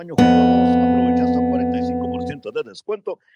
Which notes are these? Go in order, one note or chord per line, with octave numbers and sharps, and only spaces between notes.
F2 B3